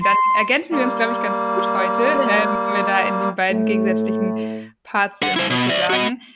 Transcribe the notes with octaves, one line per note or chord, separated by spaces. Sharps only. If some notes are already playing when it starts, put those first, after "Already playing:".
C6
G3 A#3
A2 A3
D3 F#5
E4 C5
B2
D5 E5
F#4 D#5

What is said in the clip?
Dann ergänzen wir uns, glaube ich, ganz gut heute, ja. ähm, wenn wir da in den beiden gegensätzlichen Parts sind sozusagen.